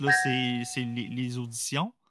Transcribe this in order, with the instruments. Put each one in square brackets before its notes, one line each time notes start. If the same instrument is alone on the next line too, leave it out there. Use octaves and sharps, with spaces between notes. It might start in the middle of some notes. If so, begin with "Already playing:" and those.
[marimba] F#5 G6 G#6 A#6